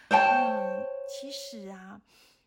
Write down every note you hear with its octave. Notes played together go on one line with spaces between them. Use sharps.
C5 C#5 G5 A5